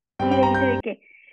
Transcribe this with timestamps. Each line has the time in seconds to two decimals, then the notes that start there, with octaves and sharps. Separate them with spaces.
0.19 G2 G3 C4 G5
0.31 G5
0.43 A#5
0.54 G6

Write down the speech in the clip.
Y le dice de que,